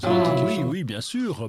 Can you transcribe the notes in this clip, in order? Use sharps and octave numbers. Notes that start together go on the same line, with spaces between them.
F#3 E4 F4